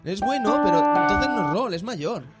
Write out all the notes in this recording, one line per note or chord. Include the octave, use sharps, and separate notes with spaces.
G5
D4
F#5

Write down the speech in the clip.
Es bueno, pero entonces no es Roll, es mayor.